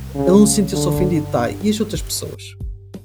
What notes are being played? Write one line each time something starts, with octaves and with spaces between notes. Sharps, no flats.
C#3
D3